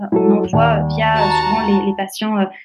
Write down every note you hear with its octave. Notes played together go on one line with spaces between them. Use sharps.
F#3 E4 F#4 A4
D#2 D5 F#5 G#5
F#4 A5 A#5